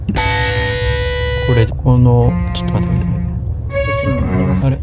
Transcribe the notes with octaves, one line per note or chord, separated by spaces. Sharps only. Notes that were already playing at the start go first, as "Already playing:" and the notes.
B4 A5
F3
C#5
F#2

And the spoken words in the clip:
これこのちょっと待ってください。私もあります、ね、